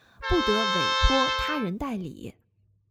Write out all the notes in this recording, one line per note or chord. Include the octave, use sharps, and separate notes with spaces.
A4 C5